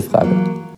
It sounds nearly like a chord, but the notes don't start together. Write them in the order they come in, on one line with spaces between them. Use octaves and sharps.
G#3 F4 E3 A#3 F#3